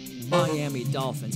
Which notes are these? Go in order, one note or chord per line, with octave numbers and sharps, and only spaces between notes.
F3
D#3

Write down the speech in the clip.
Miami Dolphins.